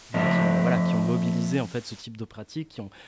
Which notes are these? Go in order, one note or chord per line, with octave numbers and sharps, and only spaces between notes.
F3 C4 D#5 E5